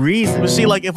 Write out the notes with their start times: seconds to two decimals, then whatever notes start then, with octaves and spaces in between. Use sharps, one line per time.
0.24 E2 G2 B2 F3 F#3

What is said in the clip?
reason. But see, like if